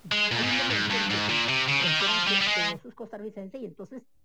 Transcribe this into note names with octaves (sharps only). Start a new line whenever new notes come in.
G#3
A#2
G#2
A#2
G#2
G2
G#2
A#2
C3
C#3
F3
D#3
G3
F3
G3
G3
G#3